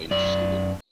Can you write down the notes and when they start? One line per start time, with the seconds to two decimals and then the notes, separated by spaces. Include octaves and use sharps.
0.11 F#2 D5